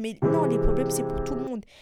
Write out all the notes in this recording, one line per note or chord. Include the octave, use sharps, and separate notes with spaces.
C3 E3 G#3 C4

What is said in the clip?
Mais non, les problèmes, c'est pour tout le monde.